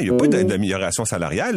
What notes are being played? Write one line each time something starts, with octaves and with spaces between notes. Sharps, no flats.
B2
D3
F#3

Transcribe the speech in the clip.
Il n'y a pas eu d'amélioration salariale.